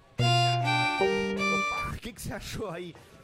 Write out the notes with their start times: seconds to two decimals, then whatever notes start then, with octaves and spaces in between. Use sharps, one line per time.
0.19 B2 F4 F5
0.62 D4 G5
1.01 G3 A#4
1.38 D5